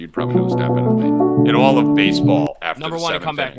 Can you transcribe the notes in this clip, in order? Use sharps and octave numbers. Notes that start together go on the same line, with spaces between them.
B2
F#3
B2
B2
A3
D4
F#4
D3
A3
D4
D4
F#3
D3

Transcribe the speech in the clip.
You'd probably know the stat better than me. In all of baseball after Number one in comeback inning.